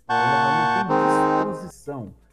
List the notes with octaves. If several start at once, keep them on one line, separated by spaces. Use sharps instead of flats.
A#2 F#5 A5 C#6 G6
D#3 G#3 C4 D#4